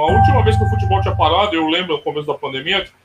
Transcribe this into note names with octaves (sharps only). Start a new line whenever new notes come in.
E2 G#2 G5 G6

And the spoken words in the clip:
A última vez que o futebol tinha parado, eu lembro no começo da pandemia,